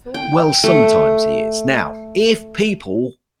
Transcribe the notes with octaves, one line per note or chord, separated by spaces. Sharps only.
G5
A3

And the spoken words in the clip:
the one. Well, sometimes he is. Now, if people